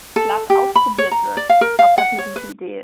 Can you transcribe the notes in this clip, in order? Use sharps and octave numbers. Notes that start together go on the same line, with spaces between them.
A4
G4
B5
C#5
A#5
D5
F5
A#4
F5
F#5
C#5
B4